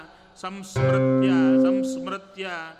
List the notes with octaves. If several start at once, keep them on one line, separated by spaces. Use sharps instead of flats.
C3